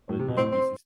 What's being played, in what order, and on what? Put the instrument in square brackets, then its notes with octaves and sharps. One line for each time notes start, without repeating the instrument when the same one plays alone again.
[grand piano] A2
C3
B2
[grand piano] A2 [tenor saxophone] C4
[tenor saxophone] C4